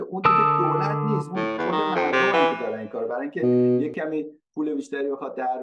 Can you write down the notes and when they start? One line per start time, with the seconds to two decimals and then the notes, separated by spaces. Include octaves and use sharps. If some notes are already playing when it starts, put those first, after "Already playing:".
0.25 D3 A#4 A5 D#6 E6
1.35 A2
1.58 E2
1.72 D#3
1.95 F2
2.12 C3
2.33 E3
3.42 B2